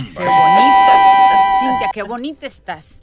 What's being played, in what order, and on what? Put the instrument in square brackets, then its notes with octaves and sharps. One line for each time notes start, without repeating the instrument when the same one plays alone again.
[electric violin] G5 B5